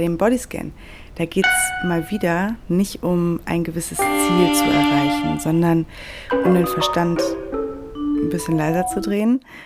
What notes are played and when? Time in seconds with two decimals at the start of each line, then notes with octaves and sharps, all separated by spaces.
1.44 F#5
3.99 D4 G4 F5 C7
6.30 C#4 B4 B5 G6
6.45 F#4 D5 F5
6.64 D#6
6.80 D5 A#5 C#6 D#6
7.16 E4 G4 C5 C#5
7.52 C#4 A4
7.95 D4
8.15 A4
8.39 B5
8.51 F5
8.69 F#5
8.91 E4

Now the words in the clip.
dem Bodyscan, da geht's mal wieder nicht um ein gewisses Ziel zu erreichen, sondern um den Verstand ein bisschen leiser zu drehen